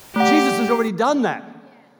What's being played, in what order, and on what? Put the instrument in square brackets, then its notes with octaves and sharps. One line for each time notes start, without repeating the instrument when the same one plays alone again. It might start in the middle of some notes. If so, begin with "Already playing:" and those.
[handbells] A3 F#5 [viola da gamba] G4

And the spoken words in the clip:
Jesus has already done that.